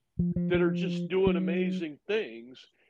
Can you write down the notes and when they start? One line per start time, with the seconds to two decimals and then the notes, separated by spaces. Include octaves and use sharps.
0.19 F3
0.36 F3
0.54 F3
1.27 F#3